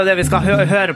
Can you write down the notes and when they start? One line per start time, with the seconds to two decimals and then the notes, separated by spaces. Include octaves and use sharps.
0.22 E2 D3 C4
0.32 A3
0.43 G3
0.52 D3 C4